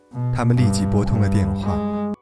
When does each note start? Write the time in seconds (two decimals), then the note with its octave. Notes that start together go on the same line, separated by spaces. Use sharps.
0.12 B2
0.54 G2
1.09 G2
1.63 G#3